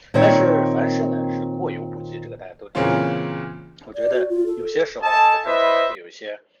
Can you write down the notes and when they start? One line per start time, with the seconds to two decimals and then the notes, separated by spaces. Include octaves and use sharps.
0.14 A#2 D#3 A#3 C4 C#5 G5
2.75 A#2 C#3 E3 C4 C#4 F4
3.95 D5
4.14 F#4
4.29 F4
4.46 A4
5.02 A4 D#5 G#5 A5
5.45 E4 B4 C5 D#5 E5